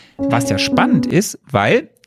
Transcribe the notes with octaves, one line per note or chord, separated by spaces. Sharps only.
C#4
C#4
B3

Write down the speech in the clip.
Was ja spannend ist, weil,